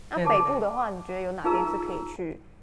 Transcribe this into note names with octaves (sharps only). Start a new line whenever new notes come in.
G4 A5 D6
D#4 F4 G#4 A#4 A#5 E6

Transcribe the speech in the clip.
那北部的话，你觉得有哪边是可以去